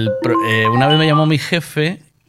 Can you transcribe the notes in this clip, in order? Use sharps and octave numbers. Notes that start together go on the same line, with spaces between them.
C5
E4
C6
A#6
C6
G5
F#7
D6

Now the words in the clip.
eh, una vez me llamó mi jefe